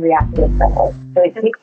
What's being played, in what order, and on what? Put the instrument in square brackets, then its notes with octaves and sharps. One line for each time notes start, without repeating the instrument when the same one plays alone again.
[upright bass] A#2
G1
C3